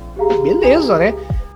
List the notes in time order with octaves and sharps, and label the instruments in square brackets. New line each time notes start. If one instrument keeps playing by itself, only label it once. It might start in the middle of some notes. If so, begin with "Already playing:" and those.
[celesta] G4 G#4 F5 A#5